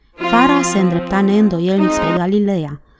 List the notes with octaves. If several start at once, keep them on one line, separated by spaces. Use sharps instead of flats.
F3 C4 F4
F3 G#3 C4 D#4